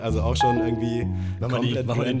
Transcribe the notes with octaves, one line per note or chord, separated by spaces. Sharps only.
D#2
G#5
E4
F#2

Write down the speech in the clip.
Also auch schon irgendwie Mach mal, die, den.